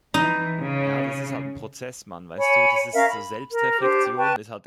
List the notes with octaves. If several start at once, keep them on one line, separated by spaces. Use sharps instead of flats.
E3 D#4
C#3
C#5 G#5 B5
C#4 A#4 E5 F5
B5
A#4
D4 G4 C5
B4 G5 A5 C#6